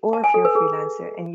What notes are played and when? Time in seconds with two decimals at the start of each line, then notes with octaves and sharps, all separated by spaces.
0.13 A5
0.24 G#5
0.34 A4
0.45 B4
0.55 G#4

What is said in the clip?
or if you're a freelancer and